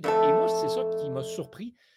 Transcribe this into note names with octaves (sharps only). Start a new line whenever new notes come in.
F2 A3 A4